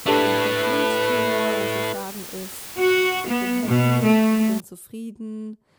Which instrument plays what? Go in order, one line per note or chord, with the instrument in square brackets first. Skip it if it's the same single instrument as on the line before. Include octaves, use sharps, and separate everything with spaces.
[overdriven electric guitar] A3 E4 [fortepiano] D4 G4 A4 [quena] B4
[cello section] F#4
B3
B2
A3